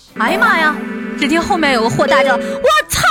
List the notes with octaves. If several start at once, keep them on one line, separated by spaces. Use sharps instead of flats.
G3 A3 B3
C#5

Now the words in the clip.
哎呀妈呀！只听后面有个货大叫：“我操！